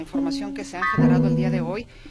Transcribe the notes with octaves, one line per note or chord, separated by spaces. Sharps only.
C#4
C#6 D#6 G6 A6 B6
D#3 A#3 B3 B4